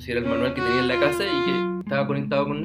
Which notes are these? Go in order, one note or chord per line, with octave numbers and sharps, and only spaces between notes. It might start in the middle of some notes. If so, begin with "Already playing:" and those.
C#4
F#4
F4
F4